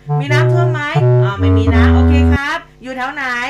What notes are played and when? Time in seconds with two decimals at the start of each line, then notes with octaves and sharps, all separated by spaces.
0.08 D3
0.26 B2
0.95 D3
1.00 B2
1.36 F#2
1.66 F#2
1.72 E2